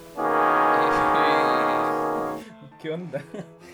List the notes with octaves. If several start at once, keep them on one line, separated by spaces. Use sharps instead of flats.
B2 D#3 A#3 C#4 G#4